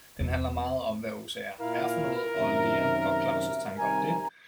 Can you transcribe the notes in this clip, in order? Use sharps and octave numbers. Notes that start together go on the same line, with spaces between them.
E2 C4
A#2 E4 A#4 F5
F#2 C3 D#3 E5
C3 D#3 G3 G#5 A#5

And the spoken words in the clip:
den handler meget om, hvad OCR er for noget, og Leon og Claus' tanker om det,